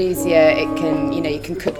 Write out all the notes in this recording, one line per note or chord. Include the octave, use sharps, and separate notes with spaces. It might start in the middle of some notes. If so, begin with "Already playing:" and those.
C#4 D#4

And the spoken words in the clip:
easier, it can, you know, you can cook